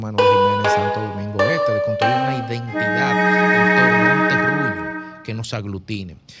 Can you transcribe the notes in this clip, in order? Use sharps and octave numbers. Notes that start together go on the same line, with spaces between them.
B4
G#3
D5
C4
F#3 D#4 G#4